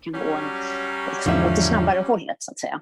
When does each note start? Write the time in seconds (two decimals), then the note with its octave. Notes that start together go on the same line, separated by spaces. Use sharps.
0.14 F#3 G3 C#4
1.26 E2 G#2 D3 F3 E5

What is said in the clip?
kan gå en, liksom, åt det snabbare hållet så att säga.